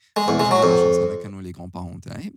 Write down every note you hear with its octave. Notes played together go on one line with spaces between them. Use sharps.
G#3
E2
G#3
F#3
F2